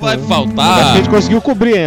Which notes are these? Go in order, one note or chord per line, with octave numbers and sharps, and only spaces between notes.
G#2 A3
F2 B2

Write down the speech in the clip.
Mas Acho faltar. que a gente conseguiu cobrir, hein?